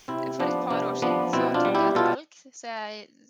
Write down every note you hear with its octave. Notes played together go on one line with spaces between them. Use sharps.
C3 C4 E4
F3 B3 D4
C3 B3 D4
F3 B3 D4
B2 C4 E4
D4 F4
G3
E4 G4
B2 F4 A4